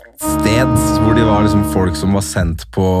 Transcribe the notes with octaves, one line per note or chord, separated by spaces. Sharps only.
D2 D#4